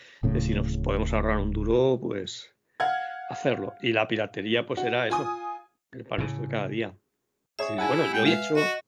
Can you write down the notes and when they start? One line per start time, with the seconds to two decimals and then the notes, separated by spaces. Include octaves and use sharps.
0.23 D1 A2 C#3
2.80 F5 F#5 F6 G#6
4.77 F#4
5.10 F4 G#5 D#6
6.18 A2 C#3
7.59 G#4 C#5 E5
7.78 E4 G#4 F#5 G#5 A5
7.99 G4
8.13 G#3 G5
8.25 B4 E5 F5
8.55 F#4 D#5